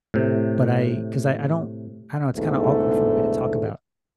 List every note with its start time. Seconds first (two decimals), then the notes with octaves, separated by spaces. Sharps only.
0.14 A2 C3
2.34 B1 E2 G#2 D3 A3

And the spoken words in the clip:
But I, because I, I don't, I don't know, it's kind of awkward for me to talk about,